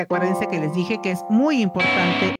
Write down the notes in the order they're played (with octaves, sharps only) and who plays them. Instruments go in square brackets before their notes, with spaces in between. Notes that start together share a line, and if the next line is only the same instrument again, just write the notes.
[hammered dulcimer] F3 G3
[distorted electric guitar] G#2 E4 [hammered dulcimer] B3 C#4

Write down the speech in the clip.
acuérdense que les dije que es muy importante